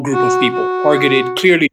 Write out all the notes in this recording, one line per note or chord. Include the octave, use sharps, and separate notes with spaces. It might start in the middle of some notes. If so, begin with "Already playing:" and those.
F#4
F#4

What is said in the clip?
group of people, targeted, clearly